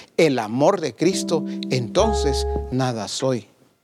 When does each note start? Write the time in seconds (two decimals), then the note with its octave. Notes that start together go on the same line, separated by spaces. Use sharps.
1.08 G3 E4
1.99 C#2 G#4 F5 G#5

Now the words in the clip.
el amor de Cristo, entonces nada soy,